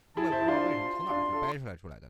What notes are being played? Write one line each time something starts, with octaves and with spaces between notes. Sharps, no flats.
E4 G#4 A5
C5 E5
E4
D4 F4 C6
D4 F4
A4